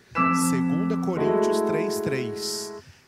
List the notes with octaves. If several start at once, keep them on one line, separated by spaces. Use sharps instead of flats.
F2 D6 E6 B6 E7
G#3 A3 E4 F#4